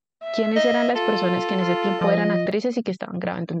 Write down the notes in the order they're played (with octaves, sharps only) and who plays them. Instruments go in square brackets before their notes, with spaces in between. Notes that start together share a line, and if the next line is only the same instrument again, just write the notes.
[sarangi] E5
[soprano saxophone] D#5
[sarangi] F4 [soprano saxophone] A4
[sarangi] F4
[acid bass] F3 [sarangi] D#5